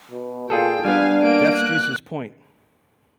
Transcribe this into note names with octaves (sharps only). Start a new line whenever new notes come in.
B2
A#2 F4 G#4 A4 G5
G3 B3 D4 F5 G#5
A#3 D7
F#6